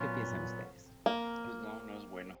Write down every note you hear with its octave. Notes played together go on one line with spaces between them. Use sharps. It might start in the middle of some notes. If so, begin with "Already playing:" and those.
Already playing: A#2 F#3 B3 C#4 F4
A#3